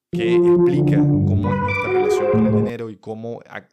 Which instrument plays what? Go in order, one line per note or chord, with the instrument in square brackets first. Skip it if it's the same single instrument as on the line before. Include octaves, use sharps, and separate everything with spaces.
[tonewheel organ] F3
D3
G2
B4
D6
F#4
G#4
C5
A2
G#3